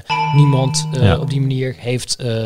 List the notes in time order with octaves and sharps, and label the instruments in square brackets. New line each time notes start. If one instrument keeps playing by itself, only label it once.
[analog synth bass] D#3 [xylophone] A5 B5 D7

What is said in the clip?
niemand Ja. op die manier heeft